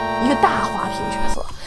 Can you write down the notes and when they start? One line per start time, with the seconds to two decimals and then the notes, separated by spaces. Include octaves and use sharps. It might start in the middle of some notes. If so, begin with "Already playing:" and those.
Already playing: A#2 A3 G5 A#5
0.74 A2 G3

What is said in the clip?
一个大花瓶角色，